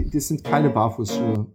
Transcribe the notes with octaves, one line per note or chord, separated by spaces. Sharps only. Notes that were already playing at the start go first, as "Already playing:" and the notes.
C#3 F3 A#3 C#4 E4
C#3 F3 A#3 C#4 E4